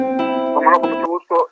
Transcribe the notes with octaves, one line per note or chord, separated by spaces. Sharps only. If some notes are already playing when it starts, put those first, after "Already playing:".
Already playing: C4
E4
E4